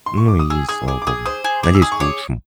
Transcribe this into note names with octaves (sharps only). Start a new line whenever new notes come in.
C6
C#6
D6
D#6
G#4 E6
G#4 D#6
G#4 D6
D6
G#4 D#6
C5 D#6
G#4
G#4 D6
E6
G#4 D#6
C#6
C#5 D6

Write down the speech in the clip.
Ну и слава богу. Надеюсь, к лучшему.